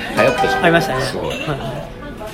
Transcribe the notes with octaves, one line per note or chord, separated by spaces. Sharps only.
D#5
B4
G4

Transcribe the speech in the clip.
流行ったじゃん、ありましたね。すごい、や